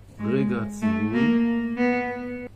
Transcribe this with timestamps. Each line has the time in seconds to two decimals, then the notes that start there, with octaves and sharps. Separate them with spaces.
0.18 G#3
0.82 A3
1.14 A#3
1.76 B3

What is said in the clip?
רגע הציווי,